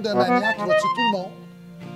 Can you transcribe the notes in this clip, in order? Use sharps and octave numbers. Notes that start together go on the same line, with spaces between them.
B2
B3
A5
G#3
D#5
C6
A#5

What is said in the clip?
d'un maniaque qui va tuer tout le monde.